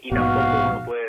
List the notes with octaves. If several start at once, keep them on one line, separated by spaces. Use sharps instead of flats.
A#1 G#2 B2 F#4 F5